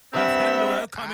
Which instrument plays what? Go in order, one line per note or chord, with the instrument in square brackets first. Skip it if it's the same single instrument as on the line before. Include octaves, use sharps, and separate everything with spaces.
[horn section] G2 B3 C4 [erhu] E5